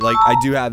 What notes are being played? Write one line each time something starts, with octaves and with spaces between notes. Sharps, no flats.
C#6
E6
A5
A#5